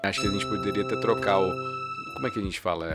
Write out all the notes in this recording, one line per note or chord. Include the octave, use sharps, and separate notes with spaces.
C3 E6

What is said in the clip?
Acho que a gente poderia até trocar o. Como é que a gente fala?